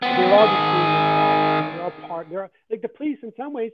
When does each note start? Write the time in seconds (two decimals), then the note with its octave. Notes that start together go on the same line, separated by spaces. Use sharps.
0.02 B3 C4
0.38 D#3 G#4